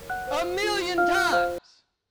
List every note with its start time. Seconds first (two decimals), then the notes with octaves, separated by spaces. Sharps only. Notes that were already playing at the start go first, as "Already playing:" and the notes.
Already playing: A#4 C#5
0.10 F#5 F#6
0.27 C5
0.63 F4
0.98 F4 F5 F6
1.15 F5 F6
1.32 C5 F5 F6